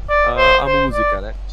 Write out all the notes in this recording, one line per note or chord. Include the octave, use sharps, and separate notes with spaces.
D5
C5
C5
D5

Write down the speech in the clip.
uh, a música, né?